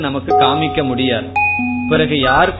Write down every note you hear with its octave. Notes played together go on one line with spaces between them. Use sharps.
G#4 F#5
G#5 D#7
B3
D#6 F#6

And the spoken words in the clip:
நமக்கு காமிக்க முடியாது. பிறகு யார்